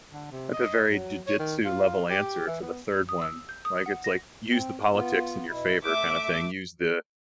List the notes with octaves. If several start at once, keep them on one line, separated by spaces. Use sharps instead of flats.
D3
C3
D#5
F#3
C#5
D#3
F4
G4
E3
B3
D#6
E6
G6
D#6
F#5
A#6
C4
B3 F4
B2 E4
A3 E5 D6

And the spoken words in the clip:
That's a very jujitsu level answer for the third one. Like it's like use the politics in your favor kind of thing. Use the